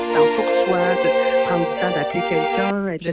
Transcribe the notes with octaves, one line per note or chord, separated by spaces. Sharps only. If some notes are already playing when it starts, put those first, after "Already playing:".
Already playing: A#3 D4 F4
A#4
C5
A#3 G4
D5
A#3 G4 F5